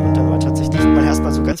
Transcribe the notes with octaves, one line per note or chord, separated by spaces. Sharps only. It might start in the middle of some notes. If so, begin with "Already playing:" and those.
Already playing: F#2 D#3
D#2 D#3